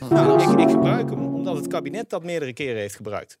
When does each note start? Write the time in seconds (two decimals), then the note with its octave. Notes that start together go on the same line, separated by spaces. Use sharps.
0.11 D3 E4 F#4
0.25 G#4
0.34 F4 G4
0.47 G3 A#3 C#4
0.58 E4 F#4
0.82 C#3
1.17 F3 A#3 C#4
1.52 F3
1.88 C#4